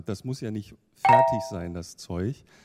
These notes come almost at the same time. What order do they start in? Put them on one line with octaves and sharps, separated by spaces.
G5 A#5 E5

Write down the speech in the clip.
Das muss ja nicht fertig sein, das Zeug,